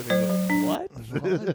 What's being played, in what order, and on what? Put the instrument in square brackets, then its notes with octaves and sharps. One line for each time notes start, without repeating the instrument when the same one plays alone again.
[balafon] F#3 C5
F#3
D4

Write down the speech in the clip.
und denken so, what?